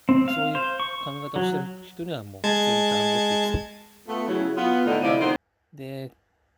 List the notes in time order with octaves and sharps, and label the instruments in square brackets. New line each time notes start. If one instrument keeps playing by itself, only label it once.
[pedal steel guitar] C4
F5
C5
C#6
F#3
[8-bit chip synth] G#3 A5 G#6
[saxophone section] A3 B3 F4
C#3 F#3 E4
B3 F4
A2 D3 D#4
A2 C3 F3 E4 D5 D#5
C3 D#3 B3 F4 C5